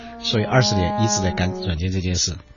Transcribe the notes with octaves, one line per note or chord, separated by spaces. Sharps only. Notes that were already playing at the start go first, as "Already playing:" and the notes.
Already playing: A#3
G#3
F#3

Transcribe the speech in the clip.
所以二十年一直在干软件这件事。